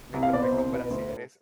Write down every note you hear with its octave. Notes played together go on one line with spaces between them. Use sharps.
C2
F5
B2 B3 D5
C5
C2
B2 B3
D2